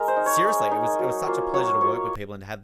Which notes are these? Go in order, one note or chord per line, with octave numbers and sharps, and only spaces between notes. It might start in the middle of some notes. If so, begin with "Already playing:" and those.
Already playing: G#3 A#4
C5
D#4
C#5
G#3
D#4
F#3
A#3 F4
F#3 C#5
A#3 F4 C#5